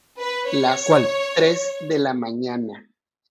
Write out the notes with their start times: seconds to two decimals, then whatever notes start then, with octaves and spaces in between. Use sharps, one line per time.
0.19 B4
0.48 C#5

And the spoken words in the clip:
Las ¿Cuál? 3 de la mañana.